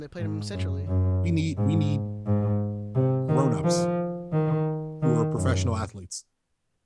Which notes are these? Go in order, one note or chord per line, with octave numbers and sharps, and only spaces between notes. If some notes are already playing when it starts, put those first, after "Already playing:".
G#2
F#2
F#2
G#2
G#2
C3
D#3
F3
D#3
D#3
F#2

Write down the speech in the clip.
They played him centrally. We need we need grown ups who are professional athletes